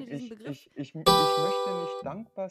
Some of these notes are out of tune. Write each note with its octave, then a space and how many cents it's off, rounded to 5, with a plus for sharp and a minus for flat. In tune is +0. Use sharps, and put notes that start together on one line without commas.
G4 +5 B4 +0